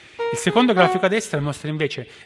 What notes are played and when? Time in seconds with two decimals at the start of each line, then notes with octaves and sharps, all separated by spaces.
0.19 A#4
0.48 G#4
0.77 F#4